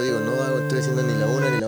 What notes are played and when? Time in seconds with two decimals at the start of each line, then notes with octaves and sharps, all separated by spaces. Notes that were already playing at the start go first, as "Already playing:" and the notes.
Already playing: C5
0.08 D3
0.96 C5
1.41 B4